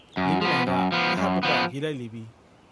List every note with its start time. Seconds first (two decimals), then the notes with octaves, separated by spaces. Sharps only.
0.17 F#2
0.41 F3 B3
0.67 F#2
0.92 F3 B3
1.17 F#2
1.43 F3 B3